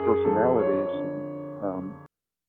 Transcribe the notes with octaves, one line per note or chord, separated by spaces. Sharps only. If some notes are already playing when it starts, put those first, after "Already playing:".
Already playing: F#2 G#4
F3 A4
F2 C#5
D3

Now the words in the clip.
personalities. And um,